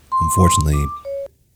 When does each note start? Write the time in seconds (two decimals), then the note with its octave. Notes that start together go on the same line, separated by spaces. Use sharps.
0.12 C6
0.73 D6
1.05 C#5